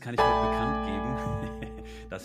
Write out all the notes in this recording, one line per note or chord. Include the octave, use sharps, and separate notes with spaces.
A#1 A3 A4 D5 G5 G#5 B5